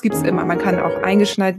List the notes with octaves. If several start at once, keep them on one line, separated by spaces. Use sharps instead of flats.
D#3 A#3 C#4 G#4
F#4
A#4
C#5
B4
A#4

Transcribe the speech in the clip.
gibt's immer. Man kann auch eingeschneit